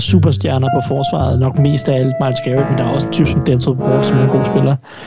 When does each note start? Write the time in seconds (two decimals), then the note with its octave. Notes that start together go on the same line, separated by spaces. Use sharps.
0.08 G2
0.67 F5
1.20 F2
1.57 D3 E5
2.57 A1 B2
3.25 E2
3.79 C#2 F#2 A#2 G#3
4.27 C2 B2 F#3 G#3